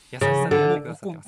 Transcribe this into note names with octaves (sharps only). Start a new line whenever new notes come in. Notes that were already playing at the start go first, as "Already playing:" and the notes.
C#3
D3